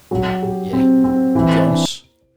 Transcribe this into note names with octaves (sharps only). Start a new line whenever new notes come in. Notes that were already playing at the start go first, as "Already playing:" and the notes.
F#3
G4
C4
C4
E3
D4